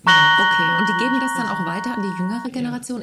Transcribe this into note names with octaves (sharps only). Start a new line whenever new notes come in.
A#5 C#6 F#6 A#6 F#7 G7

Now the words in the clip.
ja, ja, gibt okay. Leute, und die die geben das das dann auch weiter an die jüngere Generation.